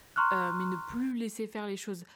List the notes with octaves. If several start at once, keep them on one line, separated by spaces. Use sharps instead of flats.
A#5 C6 C#6 F6 F#6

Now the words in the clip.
mais ne plus laisser faire les choses.